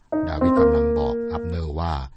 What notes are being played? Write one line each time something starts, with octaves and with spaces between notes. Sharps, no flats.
D#4
C4
A#3